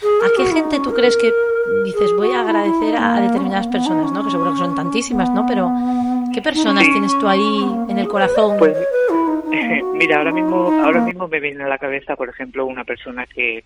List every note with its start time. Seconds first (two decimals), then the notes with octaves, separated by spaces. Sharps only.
0.02 G#4
0.20 A#4
0.37 F#4
0.51 E4
0.55 D#4
0.72 C#4
0.89 A#4
1.94 G#4
2.21 F#4
2.47 E4
2.63 E4
2.81 D#4
2.98 A#3
3.37 C#4
3.43 B3
3.51 A#3
3.69 B3
3.86 D#4
4.03 C#4
5.08 B3
6.54 D#4
6.65 C#4
7.61 B3
7.69 A#3
7.87 A#3
8.04 G#4
8.14 C#5
8.22 B4
8.35 D#5
8.47 D#5
8.61 C#5
8.74 C#5
8.92 B4
9.09 E4
9.27 D#4
9.44 D#4
9.62 A#3
9.79 F#4
10.22 C#4
10.31 D#4
10.49 E4
10.65 D#4
10.83 C#4
10.93 A#3